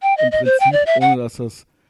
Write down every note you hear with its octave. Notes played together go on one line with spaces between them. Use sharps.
G5
D#5
D#5
C5
G5
D5
E5
F#5